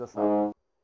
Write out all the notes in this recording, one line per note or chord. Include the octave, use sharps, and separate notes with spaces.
G#2